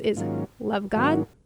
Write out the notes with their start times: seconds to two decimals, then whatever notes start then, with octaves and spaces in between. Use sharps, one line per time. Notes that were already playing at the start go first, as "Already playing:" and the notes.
0.17 G#2 D#3 F#3 A#3 C#4 F4
0.95 G#2 D#3 F#3 A#3 C#4 F#4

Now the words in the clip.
is love God,